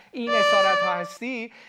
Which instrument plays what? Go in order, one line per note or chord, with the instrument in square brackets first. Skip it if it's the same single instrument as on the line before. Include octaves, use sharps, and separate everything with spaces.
[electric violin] D5